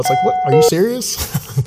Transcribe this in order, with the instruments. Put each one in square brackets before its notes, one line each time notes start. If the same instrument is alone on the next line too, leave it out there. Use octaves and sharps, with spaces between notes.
[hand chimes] F#5
A#4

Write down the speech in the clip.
It's like, what? Are you serious?